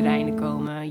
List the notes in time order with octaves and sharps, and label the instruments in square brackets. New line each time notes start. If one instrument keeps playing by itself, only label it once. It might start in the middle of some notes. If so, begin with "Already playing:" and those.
Already playing: [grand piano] A3